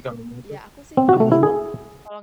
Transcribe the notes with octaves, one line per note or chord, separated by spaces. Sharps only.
C4
F#4
A3
E4
G#4